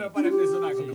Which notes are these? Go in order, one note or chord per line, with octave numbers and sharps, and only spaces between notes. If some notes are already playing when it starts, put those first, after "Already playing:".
D4
F4
G4